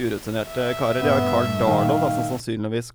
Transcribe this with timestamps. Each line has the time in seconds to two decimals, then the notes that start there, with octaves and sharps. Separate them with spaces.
0.47 E5
0.99 G2 A#2 A3 B3
1.67 D#3 F5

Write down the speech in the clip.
urutinerte karer. De har Carl Darlow, da, som sannsynligvis